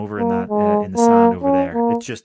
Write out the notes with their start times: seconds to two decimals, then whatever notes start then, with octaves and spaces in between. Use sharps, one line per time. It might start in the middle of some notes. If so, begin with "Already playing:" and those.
0.18 A#3
0.50 G#3
0.96 A#3
1.42 C#4
1.74 A#3